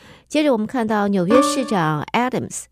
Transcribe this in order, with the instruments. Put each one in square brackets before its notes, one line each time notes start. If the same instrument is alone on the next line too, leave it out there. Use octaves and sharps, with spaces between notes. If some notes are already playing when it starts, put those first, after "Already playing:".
[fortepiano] D4 [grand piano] C#5 D6